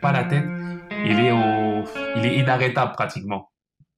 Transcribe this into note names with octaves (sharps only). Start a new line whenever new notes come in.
F3
G#3
F4
A3
C#4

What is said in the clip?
pas la tête, il est au, il est inarrêtable pratiquement